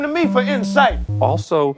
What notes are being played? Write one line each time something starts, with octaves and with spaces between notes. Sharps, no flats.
G3
A#1
G#2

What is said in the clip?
to me for insight. Also,